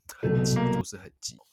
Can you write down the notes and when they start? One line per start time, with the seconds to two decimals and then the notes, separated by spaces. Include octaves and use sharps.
0.23 C2 B2 F#3 A3
0.56 A#3